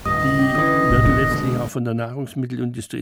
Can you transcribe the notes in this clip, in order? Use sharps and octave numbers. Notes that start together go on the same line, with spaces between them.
D1 G2 D#5 D#6
C#4
D3 E3 D#6
B1 A2 G#3
A#2 D3 E3 B3
B2 D3 G#3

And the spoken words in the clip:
die werden letztlich auch von der Nahrungsmittelindustrie.